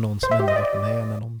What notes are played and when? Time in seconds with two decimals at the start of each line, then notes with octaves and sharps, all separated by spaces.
0.23 C5
0.31 E5
0.40 G4
0.48 D#5
0.56 D5